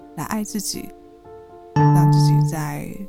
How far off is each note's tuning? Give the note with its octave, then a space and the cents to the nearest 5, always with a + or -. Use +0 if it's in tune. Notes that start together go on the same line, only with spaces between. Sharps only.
D3 +0 A5 -10